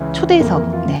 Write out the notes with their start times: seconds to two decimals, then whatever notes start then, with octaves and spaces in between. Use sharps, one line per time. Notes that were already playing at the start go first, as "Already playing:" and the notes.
Already playing: C#2 C#3 E3
0.40 F2 E3 A#3
0.57 A#3
0.73 F4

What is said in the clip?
초대석, 네.